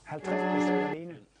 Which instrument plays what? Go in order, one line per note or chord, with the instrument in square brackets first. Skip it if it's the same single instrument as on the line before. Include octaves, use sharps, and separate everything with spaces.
[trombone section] F#3 [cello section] D4 G#4